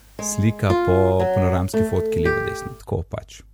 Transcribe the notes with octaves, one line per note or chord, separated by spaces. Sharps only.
G#3
F4
F#3
A3
G4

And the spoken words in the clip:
slika po panoramski fotki levo-desno, tako pač.